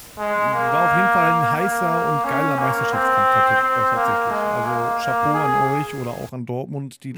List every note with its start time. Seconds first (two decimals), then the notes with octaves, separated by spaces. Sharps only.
0.18 G#3
0.54 A#3
1.57 A#3
1.91 A#3
2.24 C#4
2.59 A#3
2.93 C4
3.61 C4
3.96 A#3
4.31 G#3
4.65 A#3
4.99 A#3
5.34 G#4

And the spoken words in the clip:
war auf jeden Fall ein heißer und geiler Meisterschaftskampf äh, tatsächlich. Also Chapeau an euch oder auch an Dortmund, die mhm.